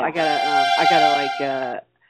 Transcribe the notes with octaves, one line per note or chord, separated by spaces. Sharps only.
F5 G5